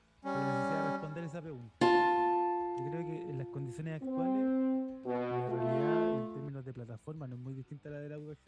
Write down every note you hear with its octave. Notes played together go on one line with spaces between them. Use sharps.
G3 C#4
F4 A5
C4
B2
A3 F4